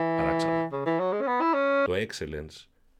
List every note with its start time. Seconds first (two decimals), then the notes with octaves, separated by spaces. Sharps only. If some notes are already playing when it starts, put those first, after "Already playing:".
Already playing: E3
0.72 C#3
0.85 E3
0.99 F#3
1.13 G#3
1.22 C#4
1.27 B3
1.41 E4
1.54 C#4